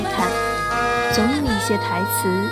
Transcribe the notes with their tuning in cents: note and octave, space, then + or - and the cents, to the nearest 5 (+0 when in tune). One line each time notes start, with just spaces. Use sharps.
A#3 -20
A#3 +45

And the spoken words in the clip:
看，总有一些台词、